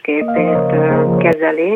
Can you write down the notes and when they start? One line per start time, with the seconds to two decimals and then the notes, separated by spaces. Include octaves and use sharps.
0.21 A#3 D#5
0.28 F5
0.35 F3 C5 D#5
0.47 D#5
0.55 C#3 A#4 C#5
0.72 C#3
0.83 A#4
0.90 A#3 G#4 C5
1.07 F3
1.18 C#5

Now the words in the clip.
képét kezeli,